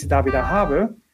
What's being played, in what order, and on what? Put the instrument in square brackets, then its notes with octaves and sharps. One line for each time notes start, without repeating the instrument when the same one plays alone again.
[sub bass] E2
[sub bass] A#1 [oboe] G4
[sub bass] E1 [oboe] G5